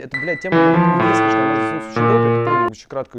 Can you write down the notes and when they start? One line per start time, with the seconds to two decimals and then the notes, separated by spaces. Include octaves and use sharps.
0.14 B6
0.52 E3
0.74 F3
0.99 A2
1.96 A#2
2.47 F4